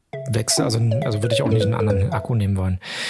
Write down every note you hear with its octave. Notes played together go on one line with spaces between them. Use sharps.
C#3 E5
E5
A3 C#4 E4 F#5
C#5
C#3 E5
B4
C#5
A3 C#4 E4
A4
B4
A4
F#2 B4
E5